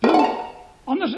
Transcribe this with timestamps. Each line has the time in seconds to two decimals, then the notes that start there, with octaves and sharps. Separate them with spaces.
0.04 A#4
0.09 B4
0.14 F#5
0.19 A5
0.24 A#5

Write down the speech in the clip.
dink anders